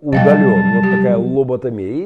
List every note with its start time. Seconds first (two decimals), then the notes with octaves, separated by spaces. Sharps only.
0.13 C3 F#3 G3 D#5 F5 G5 A5
0.84 G4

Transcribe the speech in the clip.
удален. Вот такая лоботомия.